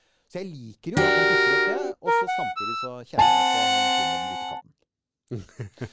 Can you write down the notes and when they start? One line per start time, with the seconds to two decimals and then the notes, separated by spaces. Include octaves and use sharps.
0.97 D4 F#4 G4 A#4
2.07 A#4
2.28 F#5
2.56 E6
3.18 C4 F#5 G#5 A5